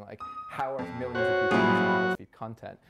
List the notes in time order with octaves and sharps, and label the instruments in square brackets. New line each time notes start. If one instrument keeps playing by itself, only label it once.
[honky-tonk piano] D#6
F2
[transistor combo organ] F#4 [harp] C5 C#5
[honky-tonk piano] A1 G3 F4 [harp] F#3 A#3 [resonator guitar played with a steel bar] E4 G#4